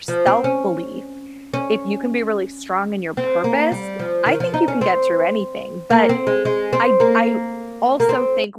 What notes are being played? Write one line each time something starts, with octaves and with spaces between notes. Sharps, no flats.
F3
C4
C#4
C#4
C4
A#3
G3
F3
D#3
F3
D#4
C#4
C4
A#3
C4
G#3
G#3
C4
A#3
A#3
C4